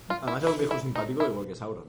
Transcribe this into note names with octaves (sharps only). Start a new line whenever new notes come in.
F4
E4
E4
E4
D#4
E4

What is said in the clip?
además era un viejo simpático igual que Sauron.